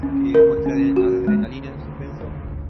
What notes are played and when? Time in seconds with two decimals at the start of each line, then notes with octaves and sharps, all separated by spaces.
0.03 C#4
0.35 A#4
0.66 C#4
0.96 F#4
1.27 G#3